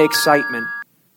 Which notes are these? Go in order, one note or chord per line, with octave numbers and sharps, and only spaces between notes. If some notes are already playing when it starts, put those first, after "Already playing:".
Already playing: A#5 D6 F6
G#6